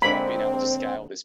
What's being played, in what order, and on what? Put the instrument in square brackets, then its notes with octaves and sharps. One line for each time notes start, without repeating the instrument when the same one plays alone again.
[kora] D3 G#3 A#3 [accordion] C4 [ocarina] C5 [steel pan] B5